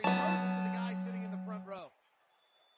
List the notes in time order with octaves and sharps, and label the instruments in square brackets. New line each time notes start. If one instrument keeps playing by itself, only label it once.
[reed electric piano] F#3 [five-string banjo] B3 C#4 [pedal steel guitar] A5